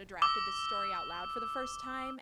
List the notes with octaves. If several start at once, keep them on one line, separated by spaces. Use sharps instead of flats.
D6 E6 G7